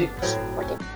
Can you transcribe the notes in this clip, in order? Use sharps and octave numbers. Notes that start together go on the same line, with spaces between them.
A2 F#3 C4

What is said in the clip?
Dibus, porque,